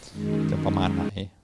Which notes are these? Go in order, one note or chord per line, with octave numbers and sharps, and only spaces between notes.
F#2 D#3 G#3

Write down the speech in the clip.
จะประมาณไหน